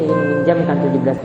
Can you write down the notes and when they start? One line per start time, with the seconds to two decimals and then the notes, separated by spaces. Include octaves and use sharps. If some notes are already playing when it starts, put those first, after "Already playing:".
Already playing: A#2 F3 C4
0.09 C5
0.59 D3 F3 D4